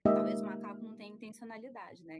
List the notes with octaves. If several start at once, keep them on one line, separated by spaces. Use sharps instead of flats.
G#3 A#3 D#4 G4 D#5 E5